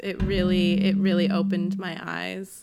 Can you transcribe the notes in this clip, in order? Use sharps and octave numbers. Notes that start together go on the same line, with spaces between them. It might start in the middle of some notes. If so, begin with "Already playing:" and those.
D#3 G3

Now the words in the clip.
It really, it really opened my eyes